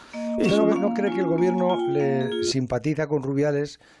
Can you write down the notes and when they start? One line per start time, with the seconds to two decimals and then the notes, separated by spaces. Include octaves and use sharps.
0.14 A#3 D#5
0.45 C#4 F4
0.76 A#3 F5
1.07 C#4 F4 G#5
1.38 A#3 G#5
1.58 G#5
1.70 F4
1.79 G5
2.00 A#3 F5
2.21 G#4
2.32 F4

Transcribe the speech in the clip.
¿Usted no, cree que el gobierno le simpatiza con Rubiales